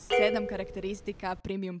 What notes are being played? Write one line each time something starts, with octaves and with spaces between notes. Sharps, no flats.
G#4 A#4 B4 F#5 C7 D7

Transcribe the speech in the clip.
sedam karakteristika premium